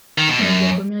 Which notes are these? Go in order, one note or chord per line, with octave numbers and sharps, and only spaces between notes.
D#3
B2
F#2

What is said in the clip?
donc il y a combien?